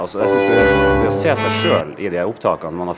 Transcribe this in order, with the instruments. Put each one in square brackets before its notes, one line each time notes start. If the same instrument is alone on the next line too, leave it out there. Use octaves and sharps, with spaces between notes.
[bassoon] G2 [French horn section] B4
[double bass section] C#2 C#4
G#2
[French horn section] E2 A3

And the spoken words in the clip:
Altså, jeg synes det, helt, det å se seg sjøl i de opptakene man har